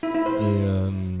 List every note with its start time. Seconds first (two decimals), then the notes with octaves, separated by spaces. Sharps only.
0.03 E4
0.14 E4
0.26 C5